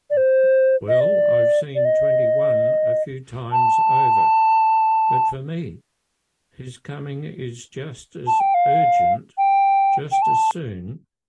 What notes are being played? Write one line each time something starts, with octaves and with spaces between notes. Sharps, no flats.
D5
C5
D#5
D5
D5
D#5
A5
A5
G5
F5
G5
G5
A5